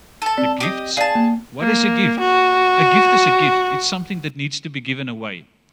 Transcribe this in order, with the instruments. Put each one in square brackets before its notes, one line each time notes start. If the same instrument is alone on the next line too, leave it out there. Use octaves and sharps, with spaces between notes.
[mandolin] A4 A5
[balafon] C4 D5
[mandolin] G4 D#5
[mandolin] G#4 A5 [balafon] D5 F5
[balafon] A#3
[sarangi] A#3
F#4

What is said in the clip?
the gifts, what is a gift? A gift is a gift, it's something that needs to be given away.